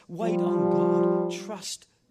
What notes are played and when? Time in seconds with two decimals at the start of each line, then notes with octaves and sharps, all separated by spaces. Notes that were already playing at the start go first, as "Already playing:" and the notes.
0.22 F3 G3